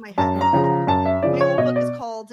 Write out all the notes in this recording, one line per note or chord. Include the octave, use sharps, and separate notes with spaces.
F#2 A5
A#5
C#3 F3
A#5
F#2 A5
E5
C#3 F3 D5
C#5
B2 D#5
D5